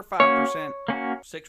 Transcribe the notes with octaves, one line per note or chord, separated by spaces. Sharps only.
A#3 C#4 F#4 C#5
A#3 C#4 F#4